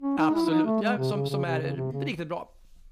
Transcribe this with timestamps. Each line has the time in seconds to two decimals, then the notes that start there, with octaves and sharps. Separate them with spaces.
0.02 C#4
0.18 D#4
0.35 E4
0.46 E4
0.50 D#4
0.66 A3
0.82 G#3
0.98 C3
1.13 C#3
1.30 C#3
1.45 C3
1.61 C#3
1.77 C3
1.93 C#3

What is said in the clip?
Absolut, ja, som, som är riktigt bra.